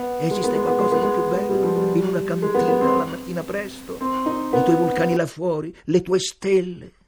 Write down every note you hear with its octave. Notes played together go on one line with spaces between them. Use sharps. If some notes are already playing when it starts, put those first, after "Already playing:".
Already playing: B3
G#3
B3
G#3
B3
G#3
B3
G#3
G#3
G3
F3
G3
G#3
B3
B3
C4
C4
D#4
B3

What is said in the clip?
Esiste qualcosa di più bello in una cantina la mattina presto? I tuoi vulcani là fuori, le tue stelle?